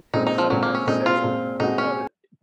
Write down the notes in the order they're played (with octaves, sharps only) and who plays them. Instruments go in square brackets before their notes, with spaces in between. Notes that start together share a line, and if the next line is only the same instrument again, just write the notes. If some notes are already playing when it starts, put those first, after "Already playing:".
[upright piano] A#2 G#3 C4 [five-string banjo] D#4
[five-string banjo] D#4
F3
[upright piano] A#2 G#3 C4 [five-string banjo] F#3
[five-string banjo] A#3
C#4
[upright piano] A#2 G#3 C4 [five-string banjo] D#4
[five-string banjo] F4
[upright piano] A#2 G#3 C4
[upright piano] A#2 G#3 C4 F#4 [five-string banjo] D#4
[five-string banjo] C#4